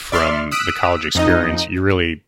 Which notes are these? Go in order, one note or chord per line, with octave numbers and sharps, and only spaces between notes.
D5 E5 C6 F6
D#6 E6 F#6 B6 D7
F2 D#4 D#5